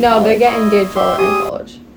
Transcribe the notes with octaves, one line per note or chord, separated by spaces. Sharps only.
E4 D5 D#5 C#6
F#4 G4 D5 E5 G5 C6
G4 G#4 D6 D#6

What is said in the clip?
No, college? they get engaged while they're in college.